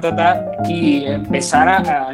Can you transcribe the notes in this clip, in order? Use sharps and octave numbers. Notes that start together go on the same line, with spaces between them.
G#2 F#5
F5
F#3 D#5
D5
G#2 F5
F3
G#2
F3
F2
F3